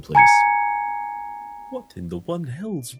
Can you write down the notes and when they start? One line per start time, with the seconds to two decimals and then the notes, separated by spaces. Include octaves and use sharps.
0.15 G#5 A#5 G#6 C#7